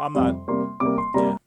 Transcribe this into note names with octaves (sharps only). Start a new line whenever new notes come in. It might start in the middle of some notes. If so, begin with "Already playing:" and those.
Already playing: C6
F2 C3 G3
C3 G3 A#3 C6
C3 G3 A#3 D6
C6
C3 G3 A#3 A#5